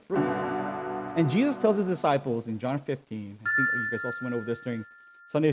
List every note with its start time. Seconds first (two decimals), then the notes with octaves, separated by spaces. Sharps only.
0.14 C2 G2 B2 D3 F#3 B3
3.46 F6 A6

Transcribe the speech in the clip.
fruit. And Jesus tells his disciples in John 15, I think you guys also went over this during Sunday